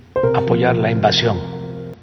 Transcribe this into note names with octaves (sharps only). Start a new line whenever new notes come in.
C5
C3 A#4
F3
C3